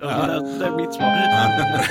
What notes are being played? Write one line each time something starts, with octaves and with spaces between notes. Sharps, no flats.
C#3
A#3
G#3 C4 G5
A2